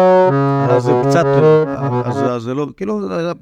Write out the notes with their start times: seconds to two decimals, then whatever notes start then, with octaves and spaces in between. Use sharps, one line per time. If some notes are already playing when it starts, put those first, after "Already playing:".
Already playing: F#3
0.27 C#3
0.63 B2
0.82 B2
1.01 C#3
1.20 C#3
1.37 D#3
1.61 C#3
1.78 C#3
1.87 B2
2.05 B2
2.11 C#3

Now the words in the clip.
אז זה קצת, אז זה לא, כאילו,